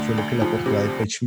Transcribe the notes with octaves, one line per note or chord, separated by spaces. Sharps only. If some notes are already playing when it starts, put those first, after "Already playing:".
Already playing: D2 D3
D2
F3
C3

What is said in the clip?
fue lo que le aportó a Depeche